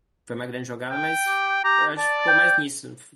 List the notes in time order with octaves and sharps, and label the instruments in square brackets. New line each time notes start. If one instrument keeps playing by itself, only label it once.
[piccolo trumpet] G5
[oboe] G4
[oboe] G4 [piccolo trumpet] A#5
[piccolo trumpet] D5 [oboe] A5
[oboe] G5